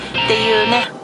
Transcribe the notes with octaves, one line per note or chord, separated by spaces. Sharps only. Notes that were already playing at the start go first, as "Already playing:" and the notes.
C5 A#5